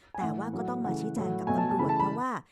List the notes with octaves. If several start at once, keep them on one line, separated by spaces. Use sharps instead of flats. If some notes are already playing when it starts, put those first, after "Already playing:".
G#5
A2 E3 A3 F#5
A2 F#3 A3
C#3 E3 A3 F#5
A2 F#3 A3
B2 F#3 A3 G#5
A5
A5
C#3 E3 A3 B5
A5
B5